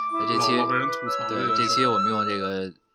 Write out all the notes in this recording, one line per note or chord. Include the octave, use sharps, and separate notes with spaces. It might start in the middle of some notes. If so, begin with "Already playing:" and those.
Already playing: D6
E4
G#4
E4
B4
B4
C#5 E6
E4
E4
C#5
C#5
A4
C#5